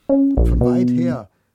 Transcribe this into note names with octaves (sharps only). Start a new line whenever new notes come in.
C#4
A#1
B2